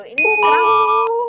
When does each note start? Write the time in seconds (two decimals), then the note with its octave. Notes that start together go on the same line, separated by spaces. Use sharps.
0.18 D#7
0.43 B5 D6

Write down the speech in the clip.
Ini nih kerang